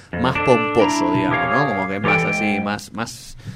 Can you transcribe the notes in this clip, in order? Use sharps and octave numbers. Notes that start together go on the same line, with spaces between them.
F2
D4 A4
D4 E4 A#5
G4 G#4 A#4 C#5 F5
E3 G4 A4 D5 G5
G#2 G#3 G5